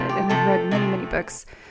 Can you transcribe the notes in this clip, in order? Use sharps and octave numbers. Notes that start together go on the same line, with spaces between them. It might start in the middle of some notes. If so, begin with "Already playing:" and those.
Already playing: C3 F3 A3
G4
C3 F3 A3 A4
C3 F3 A3 G#4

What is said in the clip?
it and have read many, many books,